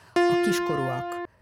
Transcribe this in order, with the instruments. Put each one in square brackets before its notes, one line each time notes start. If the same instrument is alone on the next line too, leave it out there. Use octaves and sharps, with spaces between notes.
[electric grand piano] F4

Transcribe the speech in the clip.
a kiskorúak